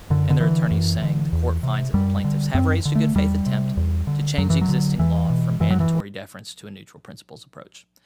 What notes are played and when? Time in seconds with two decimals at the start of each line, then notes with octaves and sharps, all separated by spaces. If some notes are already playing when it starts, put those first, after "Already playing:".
0.10 F#2 D3
0.30 D3
0.40 D3 E3
0.71 F#2
1.02 D3
1.33 E2
1.63 C3
1.94 F#2 G3
2.24 D3
2.54 F#2 C4
2.85 D3
2.95 A3
3.15 E2 G3
3.46 C3
3.77 E2
4.07 D3
4.38 F#2 F#3
4.50 E3
4.61 F#3
4.68 D3
4.99 E2 E3
5.30 B2
5.60 F#2 E3
5.70 F#3
5.80 E3